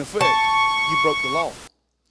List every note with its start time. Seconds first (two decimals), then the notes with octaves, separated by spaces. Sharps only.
0.21 A5 C#6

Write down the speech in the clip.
effect. You broke the law.